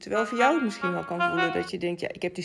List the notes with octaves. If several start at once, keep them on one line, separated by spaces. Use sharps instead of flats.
G#3
A#3
C#4
F4
F#4